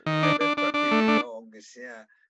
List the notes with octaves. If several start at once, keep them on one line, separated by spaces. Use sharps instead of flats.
D#3
D4
D4
D4
D4
A3
D4